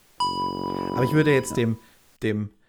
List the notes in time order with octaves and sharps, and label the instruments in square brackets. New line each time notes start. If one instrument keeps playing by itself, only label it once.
[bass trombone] F#1 [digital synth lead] B5